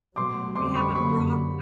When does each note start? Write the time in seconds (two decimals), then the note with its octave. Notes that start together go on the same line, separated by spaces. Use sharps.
0.16 B2 F#3 A3 C6 D6
0.55 F2 D3 G3 C4 C6 D6
0.75 B5 C#6
0.95 F#2 D3 F#3 A#3 B5 C#6